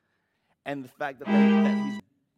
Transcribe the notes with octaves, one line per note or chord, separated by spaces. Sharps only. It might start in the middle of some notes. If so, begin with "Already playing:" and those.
G#3 E4 G4 A#4
B5